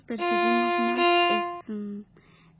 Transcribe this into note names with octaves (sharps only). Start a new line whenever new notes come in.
F4
F4